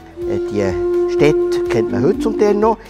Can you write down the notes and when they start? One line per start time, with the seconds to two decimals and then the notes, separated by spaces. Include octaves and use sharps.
0.17 F4
1.90 B3
2.03 C#4
2.16 D4
2.27 F4
2.40 F#4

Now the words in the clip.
Äh, die Städte kennt man heute zum Teil noch.